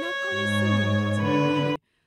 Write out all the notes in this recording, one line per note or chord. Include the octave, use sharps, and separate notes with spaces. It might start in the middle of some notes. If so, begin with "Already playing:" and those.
Already playing: C#5
G#2
D3 B4